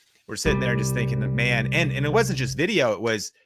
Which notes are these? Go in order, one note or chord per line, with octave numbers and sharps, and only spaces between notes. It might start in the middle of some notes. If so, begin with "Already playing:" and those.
C2 G3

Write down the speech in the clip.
We're sitting there and just thinking man, and and it wasn't just video, it was